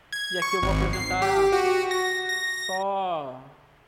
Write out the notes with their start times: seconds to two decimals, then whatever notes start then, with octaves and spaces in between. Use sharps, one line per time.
0.13 G#6
0.42 C#6
0.62 G#1
0.93 C7
1.22 G4
1.52 F#4
1.91 A#6
2.30 A#6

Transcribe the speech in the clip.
E aqui eu vou apresentar só